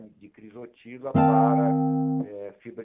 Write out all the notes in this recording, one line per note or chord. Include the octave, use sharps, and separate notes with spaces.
D#3 C4 F5 F#5 A5